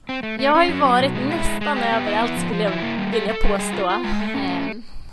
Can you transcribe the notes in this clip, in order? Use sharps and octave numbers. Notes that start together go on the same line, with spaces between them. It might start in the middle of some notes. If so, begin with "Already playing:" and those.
C4
A3
A3
C#4
F#3
F#3
B2
G#3
E4
G#3
G#3
G4
B3
E4
B3
F3
F3
E4
A#3
G3
A4
A4
G3
G#4
F4
F4
G#3
A3
C#4
A3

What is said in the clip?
Jag har ju varit nästan överallt skulle jag vilja påstå. Ehm,